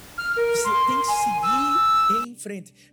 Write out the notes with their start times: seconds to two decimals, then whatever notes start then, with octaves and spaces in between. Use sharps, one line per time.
0.18 F6
0.37 A#4
0.65 C6
1.08 G#5
1.43 E6